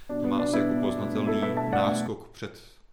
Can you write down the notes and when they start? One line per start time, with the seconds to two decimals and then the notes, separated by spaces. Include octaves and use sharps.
0.09 B2 D4
0.24 B2 B3
0.39 B2 D4
0.53 B2 B3 E4
0.69 B2
0.83 B2
0.98 A3
1.13 B2
1.27 B2 E4 A4
1.42 B2 B4 E5
1.57 A3 E5 A5
1.72 A3 D5 F#5
1.86 B2